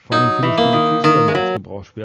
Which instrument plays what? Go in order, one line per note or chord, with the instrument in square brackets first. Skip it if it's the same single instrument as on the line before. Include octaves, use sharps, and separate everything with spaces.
[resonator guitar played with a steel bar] F#3 [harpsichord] D#4
[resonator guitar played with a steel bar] E3
[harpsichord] A#3
[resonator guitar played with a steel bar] D#3
[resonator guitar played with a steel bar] D#3 [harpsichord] A#4
[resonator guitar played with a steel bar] G#3
F#3